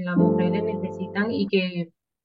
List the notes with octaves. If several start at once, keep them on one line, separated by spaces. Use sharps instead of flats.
G2 F3 A3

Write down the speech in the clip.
las mujeres necesitan y que,